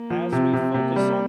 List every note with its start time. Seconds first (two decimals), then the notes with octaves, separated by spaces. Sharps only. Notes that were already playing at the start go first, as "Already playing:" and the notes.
Already playing: A#3
0.10 F3
0.31 C3 C4
0.53 C3
0.74 C3 A#3
0.96 G3